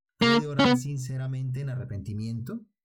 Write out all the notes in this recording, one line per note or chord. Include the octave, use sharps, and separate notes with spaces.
A#3
C#4
B3